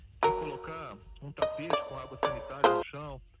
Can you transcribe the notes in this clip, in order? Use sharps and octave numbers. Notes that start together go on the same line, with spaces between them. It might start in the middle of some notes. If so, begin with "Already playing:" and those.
F#3 A#4
D#5
C#5 D5
C#5 D5
G#3 F4 C5